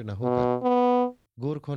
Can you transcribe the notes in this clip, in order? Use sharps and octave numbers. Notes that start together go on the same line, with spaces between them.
B2
B3